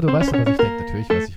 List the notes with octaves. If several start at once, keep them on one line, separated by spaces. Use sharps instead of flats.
C4 C5
C#4 C#5
C5
C#4 C#5
C#4 C#5
A#3 A#4
A3 A4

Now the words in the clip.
du weißt doch, was ich denke. Natürlich weiß ich,